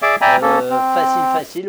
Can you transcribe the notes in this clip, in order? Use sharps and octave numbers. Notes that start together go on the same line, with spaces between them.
G#4 D5 E5 D6
D5 E5 G5 G#5 A#5 B5
A#3 C#4 A4
C4